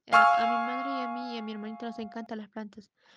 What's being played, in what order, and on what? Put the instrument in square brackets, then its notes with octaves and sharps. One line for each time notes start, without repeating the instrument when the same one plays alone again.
[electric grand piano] F5 G#5 C#6 E6 F6